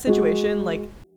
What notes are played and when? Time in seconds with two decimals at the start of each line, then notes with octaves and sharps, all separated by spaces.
0.07 G#3 F#4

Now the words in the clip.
situation, like